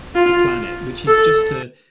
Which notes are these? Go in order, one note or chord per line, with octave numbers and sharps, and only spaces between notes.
F4
A4